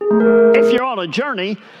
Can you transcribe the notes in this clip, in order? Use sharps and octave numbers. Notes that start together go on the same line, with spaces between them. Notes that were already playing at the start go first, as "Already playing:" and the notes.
G#4
A3
A#4